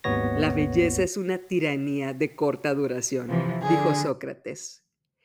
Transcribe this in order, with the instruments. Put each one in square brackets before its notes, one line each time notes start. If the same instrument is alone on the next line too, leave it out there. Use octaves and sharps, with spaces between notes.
[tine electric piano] G#1 D#2 B3 C#5 A#6
[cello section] C3 E3 F3
[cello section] D3 [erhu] G#4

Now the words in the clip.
La belleza es una tiranía de corta duración, dijo Sócrates.